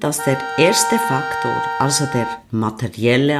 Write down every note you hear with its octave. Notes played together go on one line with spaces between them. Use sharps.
A#4 G5 A#5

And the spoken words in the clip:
dass der erste Faktor, also der materielle